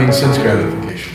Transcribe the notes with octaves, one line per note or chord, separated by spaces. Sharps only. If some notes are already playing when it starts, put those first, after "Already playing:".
Already playing: C#3 F#3
C#4
C#2
A3
E3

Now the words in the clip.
means sense gratification.